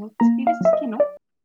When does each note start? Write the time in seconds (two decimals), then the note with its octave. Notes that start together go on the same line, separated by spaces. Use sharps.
0.20 A#3 A#5
0.47 F5
0.61 F#3 E5
0.73 D#5
1.00 D5